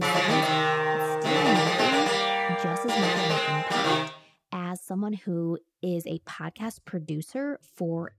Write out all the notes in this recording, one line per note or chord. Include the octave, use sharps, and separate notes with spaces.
C#3 F3
F3 G#3
D#3 G3
C3 D#3
C3 D#3
C#3 F3
D#3 G3
G3 A#3
F3 G#3
G#3 C4
G3 A#3
G3 A#3
G3 A#3
F3 G#3
G3 A#3
G#3 C4
G3 A#3
C3 D#3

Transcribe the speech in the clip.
the scenes, it's still making just as much of an impact as someone who is a podcast producer for